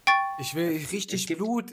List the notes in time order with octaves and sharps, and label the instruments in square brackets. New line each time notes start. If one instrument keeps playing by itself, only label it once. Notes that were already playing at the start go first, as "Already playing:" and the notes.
[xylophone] G5 C#6 A6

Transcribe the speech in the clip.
Ich will richtig Blut.